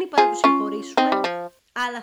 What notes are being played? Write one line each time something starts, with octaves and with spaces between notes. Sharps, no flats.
F4 G#4
C#4 F4
C4 D#4
G3
F3